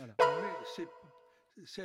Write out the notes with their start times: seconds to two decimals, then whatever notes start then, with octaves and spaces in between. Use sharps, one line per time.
0.19 A4 B4 E5 A#5 B5 F6